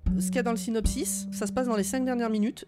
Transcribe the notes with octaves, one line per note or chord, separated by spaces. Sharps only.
F#3
G3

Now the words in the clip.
ce qu'il y a dans le synopsis, ça se passe dans les 5 dernières minutes